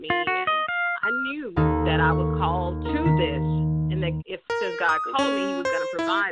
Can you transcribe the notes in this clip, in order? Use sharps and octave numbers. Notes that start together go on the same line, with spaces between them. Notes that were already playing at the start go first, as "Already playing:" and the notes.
F4
F#4
D#5
F5
F6
D#2 D#3 D#4 A4
C#6
D#4 A#4
D#3 B6
A#4
D#6
C#4
C5
E4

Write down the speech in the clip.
me, and I knew that I was called to this mm-hmm. And that if since God called me, He was going to provide